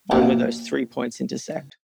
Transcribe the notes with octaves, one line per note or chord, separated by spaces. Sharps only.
A#1 B2 A#3 E4 G5 D6